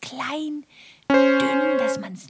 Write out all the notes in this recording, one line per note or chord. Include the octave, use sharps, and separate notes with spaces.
C#4 C5